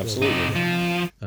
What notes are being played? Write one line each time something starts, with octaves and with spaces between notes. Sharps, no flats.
C3 D#4
F3